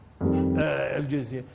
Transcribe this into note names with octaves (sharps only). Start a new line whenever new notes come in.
F2 D#3 G3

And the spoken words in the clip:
آه، الجزية.